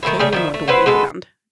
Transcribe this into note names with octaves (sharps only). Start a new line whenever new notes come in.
D#3 A3 E4
C#3 G3 A3 G#4
D#3 F3 E4
A3
E4 B4 C5 F#5
G#3 F#4 A4 B4